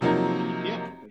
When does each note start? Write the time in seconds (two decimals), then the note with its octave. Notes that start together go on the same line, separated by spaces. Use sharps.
0.01 C3 F3 F#3 A#3 D#4